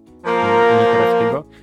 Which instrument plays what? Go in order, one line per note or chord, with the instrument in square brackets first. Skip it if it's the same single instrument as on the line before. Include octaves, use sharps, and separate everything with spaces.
[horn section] F3 A#3 A#4